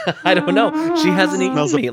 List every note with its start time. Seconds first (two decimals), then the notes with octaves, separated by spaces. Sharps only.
0.25 D#4
0.38 D4
0.49 C#4
0.61 D4
0.72 D#4
0.81 E4
0.89 F4
0.99 D#4
1.08 D4
1.18 D#4
1.28 D4
1.36 C4